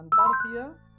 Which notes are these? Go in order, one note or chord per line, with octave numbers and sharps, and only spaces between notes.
E6
B5
C6
G6
F#6